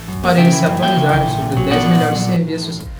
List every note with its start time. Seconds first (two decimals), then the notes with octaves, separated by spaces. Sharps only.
0.08 F#2
0.24 A#3
0.38 C#3 E5 G5
0.53 E3
0.68 F#2
0.82 A#3 E5 G5
0.97 C#3
1.12 E3
1.27 A#2
1.42 A#2
1.57 F#3
1.71 B3 D5 F#5
1.86 A#2
2.01 A#2
2.16 F#3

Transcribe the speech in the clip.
para eles se atualizarem sobre os 10 melhores serviços